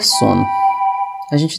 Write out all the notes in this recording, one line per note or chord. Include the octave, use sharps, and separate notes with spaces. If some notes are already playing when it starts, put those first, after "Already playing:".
G5 B5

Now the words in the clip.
sono. A gente